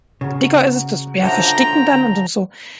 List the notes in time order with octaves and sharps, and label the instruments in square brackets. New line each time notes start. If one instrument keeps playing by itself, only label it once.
[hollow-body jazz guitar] C#3 [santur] F#4 A#4
[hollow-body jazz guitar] D3 E5 F#5 [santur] F3 F#3 [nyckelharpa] G5 A#5